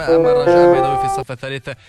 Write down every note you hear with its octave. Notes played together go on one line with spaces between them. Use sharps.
E3
B3
F3
G4